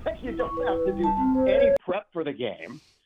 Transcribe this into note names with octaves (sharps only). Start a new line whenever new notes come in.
E4
C#6
B4
E4
G3
A5
C4
C5
C#5
C#5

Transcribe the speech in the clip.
you don't have to do any prep for the game.